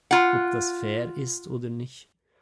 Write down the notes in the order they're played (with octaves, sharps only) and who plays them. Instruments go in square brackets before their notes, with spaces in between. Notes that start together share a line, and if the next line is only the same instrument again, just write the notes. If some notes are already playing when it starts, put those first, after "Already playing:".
[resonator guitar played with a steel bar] F4 F#5